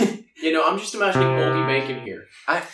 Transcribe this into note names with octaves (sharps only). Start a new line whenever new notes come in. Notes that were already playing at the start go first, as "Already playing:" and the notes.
C3